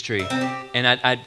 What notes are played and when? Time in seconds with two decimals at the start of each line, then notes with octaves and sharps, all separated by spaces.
0.19 E5
0.30 C4
0.41 G4